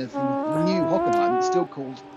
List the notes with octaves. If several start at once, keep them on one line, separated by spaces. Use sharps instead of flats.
C#4
D#4
E4
F4
F#4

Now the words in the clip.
of the new Hockenheim. It's still called